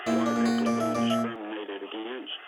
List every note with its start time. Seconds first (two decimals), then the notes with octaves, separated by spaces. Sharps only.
0.07 A#2 E4
0.26 D4
0.36 A#2
0.46 F#4
0.66 A#2 D5
0.80 E5
0.95 A#2 D5
1.10 E5